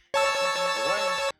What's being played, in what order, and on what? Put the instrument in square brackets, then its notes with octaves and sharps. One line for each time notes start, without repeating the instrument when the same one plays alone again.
[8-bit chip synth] C#5 A5 E6